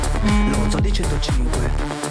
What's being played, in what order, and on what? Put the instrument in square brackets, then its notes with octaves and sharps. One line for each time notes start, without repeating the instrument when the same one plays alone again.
[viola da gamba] G#3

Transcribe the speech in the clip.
Lo zoo di 105